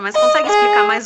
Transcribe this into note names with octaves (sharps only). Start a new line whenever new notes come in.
D#5
G#4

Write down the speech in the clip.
mas consegue explicar mais